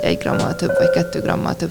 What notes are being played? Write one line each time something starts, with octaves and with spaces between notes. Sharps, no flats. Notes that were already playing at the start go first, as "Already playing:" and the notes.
Already playing: D5
B4
C#5
C5
B4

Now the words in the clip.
egy grammal több vagy kettő grammal több